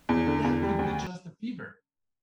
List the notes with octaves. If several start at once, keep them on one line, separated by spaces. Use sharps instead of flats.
E2
D3
E2
G3
D2